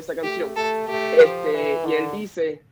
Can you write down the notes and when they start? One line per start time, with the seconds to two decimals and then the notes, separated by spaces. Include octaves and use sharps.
0.23 A3 G4
0.56 A3 A4
0.88 A3 G4
1.21 F3
1.54 E3
1.86 D3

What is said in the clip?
esa canción. Este, y él dice